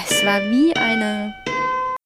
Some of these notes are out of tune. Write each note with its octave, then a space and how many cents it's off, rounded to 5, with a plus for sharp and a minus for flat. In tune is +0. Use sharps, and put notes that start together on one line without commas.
D5 +5
G5 -45
C5 -35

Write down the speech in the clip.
es war wie eine